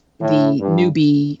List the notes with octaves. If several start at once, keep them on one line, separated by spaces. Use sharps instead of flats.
A2
G2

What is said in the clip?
the newbie